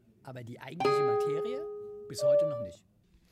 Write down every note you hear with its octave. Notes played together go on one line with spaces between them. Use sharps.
G#4 G5
D5